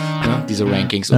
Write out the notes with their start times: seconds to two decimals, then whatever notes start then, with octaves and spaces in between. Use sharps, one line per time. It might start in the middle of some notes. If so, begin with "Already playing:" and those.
Already playing: D#3 D4
0.24 C4
0.32 B3 C#4
0.57 C4
0.66 C3 B3 C#4